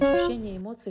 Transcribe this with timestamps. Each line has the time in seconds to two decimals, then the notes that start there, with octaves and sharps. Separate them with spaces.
0.01 C#4 C#5
0.14 F4